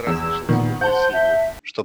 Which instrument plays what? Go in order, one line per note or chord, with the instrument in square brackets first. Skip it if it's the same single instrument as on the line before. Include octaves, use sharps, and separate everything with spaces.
[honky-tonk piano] E2 [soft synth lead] E6
[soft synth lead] A#2 [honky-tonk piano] D#3 B3
[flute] C5 [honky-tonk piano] F#5 A5 [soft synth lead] G6
[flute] E5